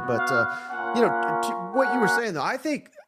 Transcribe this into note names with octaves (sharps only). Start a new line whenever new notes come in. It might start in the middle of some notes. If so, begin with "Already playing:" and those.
Already playing: B3 F#4
F5
A#3 C#4 F4 F#5
A#3 C#4 F#4 F#5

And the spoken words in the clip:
But uh, you know, what you were saying though, I think